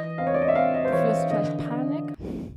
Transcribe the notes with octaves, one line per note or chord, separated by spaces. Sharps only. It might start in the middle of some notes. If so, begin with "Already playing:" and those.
Already playing: E3 D#5
C4 F5
C#5
D5
D#5
E5
C4 F5
D#5
C5
E3 C#5
D3 D#5
D4